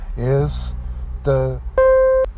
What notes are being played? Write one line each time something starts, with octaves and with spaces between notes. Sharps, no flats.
B1
C5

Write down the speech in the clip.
is the